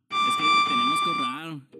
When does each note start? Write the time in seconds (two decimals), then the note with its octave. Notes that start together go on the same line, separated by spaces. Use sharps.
0.13 D6
0.41 D6
0.70 D6